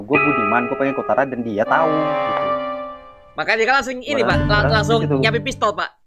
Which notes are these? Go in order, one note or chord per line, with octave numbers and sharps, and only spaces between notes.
G4 G#4 E5 D#6 E6
C#3 C4 D5
F1 D3 B3 D4
G2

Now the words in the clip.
Gue Budiman, gue pengen ke utara dan dia tahu gitu. Makanya dia kan langsung ini, Berhasil- Pak. La- berhasil langsung nyapi pistol, Pak.